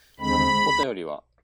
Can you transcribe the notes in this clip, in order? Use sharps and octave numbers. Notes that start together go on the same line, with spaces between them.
D#2 D3 G#3 C4 B5